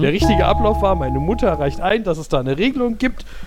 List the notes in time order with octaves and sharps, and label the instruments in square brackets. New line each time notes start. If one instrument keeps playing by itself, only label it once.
[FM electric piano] C#2 E4 G#5